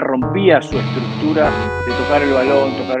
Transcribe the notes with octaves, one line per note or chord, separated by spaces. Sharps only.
A#2 D3 D#3 C4
G#2 C3 F3 A3
F#1 F2 F#4 G#4 B4 A5
C#4 F#4 D5
A2